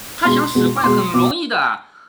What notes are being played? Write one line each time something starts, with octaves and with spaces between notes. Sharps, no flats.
B2 G#3 C6
B2 G#3
D6
B2 G#3 C6
B2 D6